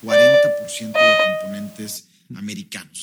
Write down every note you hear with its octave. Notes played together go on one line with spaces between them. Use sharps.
D5
D#5